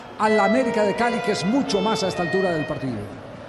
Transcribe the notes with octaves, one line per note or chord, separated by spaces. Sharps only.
E5
A#4
B4 F5
A4
D#5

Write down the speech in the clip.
al América de Cali, que es mucho más a esta altura del partido.